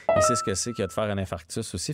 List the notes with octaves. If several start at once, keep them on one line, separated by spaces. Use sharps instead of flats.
E5
D#5
E6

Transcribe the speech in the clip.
il sait ce que c'est qu'il y a de faire un infarctus aussi.